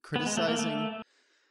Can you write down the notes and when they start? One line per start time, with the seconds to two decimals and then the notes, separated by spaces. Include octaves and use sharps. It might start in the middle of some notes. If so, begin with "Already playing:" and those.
0.16 B3
0.26 G#3
0.37 A3
0.48 A#3
0.59 A3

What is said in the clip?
criticizing